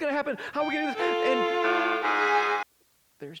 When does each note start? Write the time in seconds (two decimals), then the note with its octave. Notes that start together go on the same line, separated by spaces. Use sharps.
0.60 G5
0.96 F4 A4
1.64 A2
2.03 G#2 G#4 G#5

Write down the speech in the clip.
going to happen? How are we going to do this? And there's